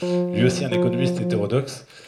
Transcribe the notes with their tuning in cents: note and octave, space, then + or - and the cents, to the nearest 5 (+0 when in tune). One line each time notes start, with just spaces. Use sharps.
F3 +30
F3 +25